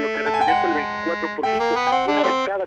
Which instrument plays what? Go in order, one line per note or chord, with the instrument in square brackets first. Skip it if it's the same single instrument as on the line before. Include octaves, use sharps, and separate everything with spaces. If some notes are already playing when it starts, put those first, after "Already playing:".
Already playing: [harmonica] A3
[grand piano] A5
G#5
G5
[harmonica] G#3 [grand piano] F#5
[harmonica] A3 [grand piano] G5
[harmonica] A#3
B3
[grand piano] G5
[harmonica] C4 [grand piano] F#5
[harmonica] D3 D4
G3 A3 C4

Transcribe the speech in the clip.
lo que representa el 24%. Uno de cada